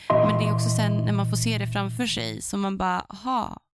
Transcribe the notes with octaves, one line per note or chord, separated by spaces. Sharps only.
A#2 E3 D#5 E5 C6